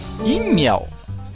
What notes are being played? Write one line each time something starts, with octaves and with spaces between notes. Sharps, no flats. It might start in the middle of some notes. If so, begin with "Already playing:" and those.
Already playing: F#2
A3 D5